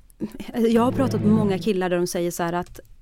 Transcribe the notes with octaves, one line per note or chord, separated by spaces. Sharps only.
D#2 A2 E3 F#3 A3